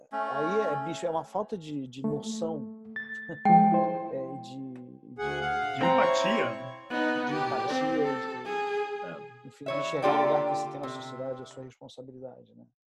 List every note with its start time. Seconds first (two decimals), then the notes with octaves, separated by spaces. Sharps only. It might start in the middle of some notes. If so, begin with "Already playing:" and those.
0.12 A3 C#4
2.04 A3
2.96 A6
3.45 F3 G#3 G5
3.72 E4 C5
5.19 D2 G#4 F#5
5.41 F5 F#5
5.81 C4 A#5
6.01 E4 C#5 C#6
6.90 B3 D#4
7.30 G4
7.69 C4
8.03 A4
8.45 G#4
9.66 E3 C#5 E5
10.02 D3 A#3 F4 G4 D5 G5
10.83 C3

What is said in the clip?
aí é bicho, é uma falta de, de noção é, de, de, de empatia, né? de empatia e de é. enfim de enxergar o lugar que você tem na sociedade, a sua responsabilidade, né?